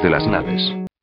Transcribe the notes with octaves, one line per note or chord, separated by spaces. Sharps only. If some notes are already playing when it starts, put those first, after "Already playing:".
Already playing: D#4 G#4 F#5 A#5
D#3
F#3